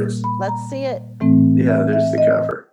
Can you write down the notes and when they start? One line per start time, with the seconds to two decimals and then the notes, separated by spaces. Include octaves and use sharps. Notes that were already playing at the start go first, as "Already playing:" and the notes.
Already playing: A#2 G3 A#3
0.24 B5
0.48 A#5
1.20 A2 E3 A3 C4
1.68 E5
1.93 E5
2.18 D#5